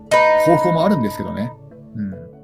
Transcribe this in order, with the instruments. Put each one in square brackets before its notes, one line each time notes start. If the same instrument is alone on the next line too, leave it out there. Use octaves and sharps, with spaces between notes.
[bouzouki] D#4 B4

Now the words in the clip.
方法もあるんですけどね、うん。